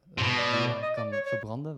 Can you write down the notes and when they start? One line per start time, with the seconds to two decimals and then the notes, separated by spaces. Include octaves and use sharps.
0.18 C3
0.23 B2
0.39 D5
0.53 D5
0.68 D5
0.83 D#5
0.97 D5
1.12 C#5
1.25 C#5